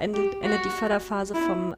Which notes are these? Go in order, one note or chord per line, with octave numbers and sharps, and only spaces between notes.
G4
F#4
E4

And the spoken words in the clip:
endet, endet die Förderphase vom,